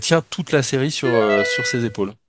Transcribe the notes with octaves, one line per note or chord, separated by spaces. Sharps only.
F4
C#5
F5
E5
B4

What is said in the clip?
tient toute la série sur, euh, sur ses épaules.